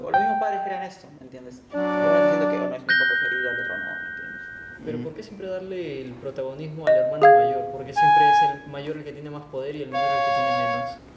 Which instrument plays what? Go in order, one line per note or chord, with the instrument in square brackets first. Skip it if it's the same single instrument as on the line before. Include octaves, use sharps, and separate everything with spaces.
[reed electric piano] G5
[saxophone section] F#3 D4 [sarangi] D5
[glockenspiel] F#6 G6 A#6 G7
[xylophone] D#5
G#4 F5 G#6
[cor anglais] G#5
[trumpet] C#5 [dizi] F5